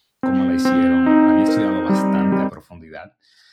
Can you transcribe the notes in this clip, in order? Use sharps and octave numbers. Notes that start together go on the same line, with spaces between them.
C4
C4
D#4
A#4
G3
G3